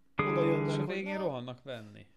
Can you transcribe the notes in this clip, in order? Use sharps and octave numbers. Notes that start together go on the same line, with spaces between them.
D3 E3 G3 G#4 D#6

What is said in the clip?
oda jönnek, És a hogy végén na, rohannak venni.